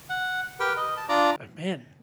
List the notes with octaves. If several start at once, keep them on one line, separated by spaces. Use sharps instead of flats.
F#5
G4 A#4 B4 G5
D#5
A5
D4 F4 D5 A#5